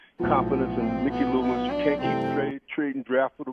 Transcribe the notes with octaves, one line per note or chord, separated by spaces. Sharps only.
B1 A2 F3 B3
B3
C4
B3
B3
D4
C3 E3 A3 C4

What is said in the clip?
confidence in Mickey Loomis. You can't keep No. trade, trading draft